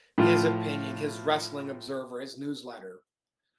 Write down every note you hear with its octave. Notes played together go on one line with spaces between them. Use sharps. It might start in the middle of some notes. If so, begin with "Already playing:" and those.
A2 F3 F4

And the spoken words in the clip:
his opinion, his Wrestling Observer, his newsletter.